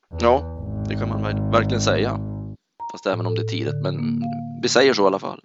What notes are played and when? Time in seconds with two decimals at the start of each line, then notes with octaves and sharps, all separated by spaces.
0.12 E2
0.58 G#1
2.80 A#5
3.12 A2
3.29 A4
3.66 D3
3.99 A#3
4.22 F5